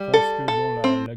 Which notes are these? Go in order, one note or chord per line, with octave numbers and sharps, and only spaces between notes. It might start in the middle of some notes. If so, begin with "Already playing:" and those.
Already playing: G3
A4
A4
C4